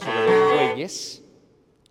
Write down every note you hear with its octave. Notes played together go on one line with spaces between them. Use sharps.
G3
A2 A3
F#2 F#3
B2 B3